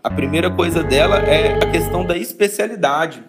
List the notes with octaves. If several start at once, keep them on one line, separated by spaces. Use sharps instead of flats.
F#2
G1 D#2 G#4 A4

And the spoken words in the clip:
A primeira coisa dela é a questão da especialidade.